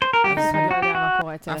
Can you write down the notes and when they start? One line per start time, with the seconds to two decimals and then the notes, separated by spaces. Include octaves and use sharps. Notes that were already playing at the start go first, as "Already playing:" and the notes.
0.02 C5
0.13 A#4
0.24 G4
0.37 D#4
0.54 D#4
0.71 F#4
0.82 G4
0.95 F#4